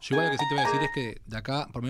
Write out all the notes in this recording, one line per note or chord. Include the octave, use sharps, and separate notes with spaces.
C4 D#4 G#4 G#5
A#5
G#5
A#3 D#4 G#4 A#5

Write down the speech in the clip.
Yo igual lo que sí te voy a decir es que de acá, por lo